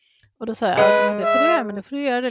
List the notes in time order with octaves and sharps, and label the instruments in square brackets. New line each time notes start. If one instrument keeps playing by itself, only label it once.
[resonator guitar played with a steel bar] G#3 [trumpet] B4
[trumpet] E5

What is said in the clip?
Och då sa jag, ja det får du göra, men då får du göra det